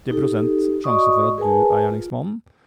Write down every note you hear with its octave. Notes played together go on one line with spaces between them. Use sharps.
D#4 G4 A4
F#4 D5 D#5 C#6 D#6
G#4 A#4 B4 G#5 A5
F4